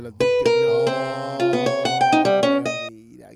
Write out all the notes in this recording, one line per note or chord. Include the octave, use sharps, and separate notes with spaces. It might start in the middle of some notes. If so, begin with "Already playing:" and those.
B4
A#4
C4
F4
B3
C#5
F#5
G5
D#4
G3
C#4
D#5